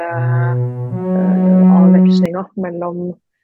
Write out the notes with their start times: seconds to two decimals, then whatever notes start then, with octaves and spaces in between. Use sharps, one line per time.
0.12 B2
0.99 F#3